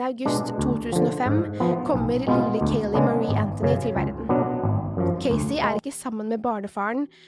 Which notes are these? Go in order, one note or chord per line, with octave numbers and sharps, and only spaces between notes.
B2 G#3 D4
D2
D3 F3
G#2
F3 B3
B1
B2 G#3 B3 F4
D2
C#3 G#3 B3 D4
G#1
F#2 C#3
C#2
B2 F#3 B3 D4
G#1
F#2 F3
D2
G#3